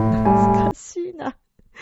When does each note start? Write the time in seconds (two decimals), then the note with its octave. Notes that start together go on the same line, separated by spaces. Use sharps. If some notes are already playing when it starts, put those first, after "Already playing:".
Already playing: A2
0.25 G3 G#5